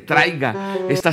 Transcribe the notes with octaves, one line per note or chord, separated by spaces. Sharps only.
E3
G3
F#3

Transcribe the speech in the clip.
traiga esta